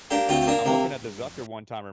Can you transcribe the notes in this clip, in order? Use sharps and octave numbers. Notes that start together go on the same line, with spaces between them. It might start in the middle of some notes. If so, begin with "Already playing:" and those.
A#3 D4 G4
D2 C4 F4
C4
A#3 D4
C3 A#3